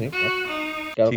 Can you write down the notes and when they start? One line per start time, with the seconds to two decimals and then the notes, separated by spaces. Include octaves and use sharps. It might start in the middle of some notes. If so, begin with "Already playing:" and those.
0.12 F#4
0.48 D#4